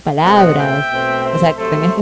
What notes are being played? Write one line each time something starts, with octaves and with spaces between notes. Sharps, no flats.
B2 A3 C4 D#5 F#5
E5 G5
B2 A3 C4
C5 E5
C3 F#3 A3 A4 C5